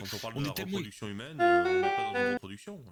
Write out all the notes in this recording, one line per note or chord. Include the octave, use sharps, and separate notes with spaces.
F4
F#4
G4
B3